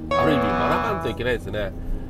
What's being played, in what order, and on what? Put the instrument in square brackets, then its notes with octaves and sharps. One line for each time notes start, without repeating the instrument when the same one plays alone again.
[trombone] E3 [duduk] B3 [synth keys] C#5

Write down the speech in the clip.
ある意味学ばんといけないですね、